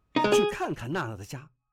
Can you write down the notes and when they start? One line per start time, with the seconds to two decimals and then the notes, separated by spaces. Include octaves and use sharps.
0.16 D#4
0.24 G#3
0.32 G#4